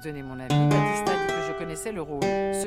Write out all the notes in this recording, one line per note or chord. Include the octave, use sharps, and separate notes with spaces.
D3
G#3
G4
E5
G3